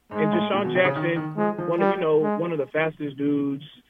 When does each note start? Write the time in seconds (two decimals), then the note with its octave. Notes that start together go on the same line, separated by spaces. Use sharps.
0.11 G#2 G#3
0.32 A2
0.53 A#2
0.65 B2
0.75 C3
0.85 C#3
0.96 D#3
1.16 D#3
1.37 F3 G#3
1.58 F3
1.79 G3
2.22 G#3